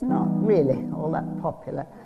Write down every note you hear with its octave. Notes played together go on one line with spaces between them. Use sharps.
E3 G3 B3 D#4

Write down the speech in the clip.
not really all that popular.